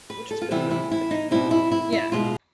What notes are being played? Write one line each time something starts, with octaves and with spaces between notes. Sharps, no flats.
B4
A4
F4
C3 E3 G3 B3 E4
E4
E4
D#4
B2 G3 C4 E4
E4
E4
E4
B2 G#3 F4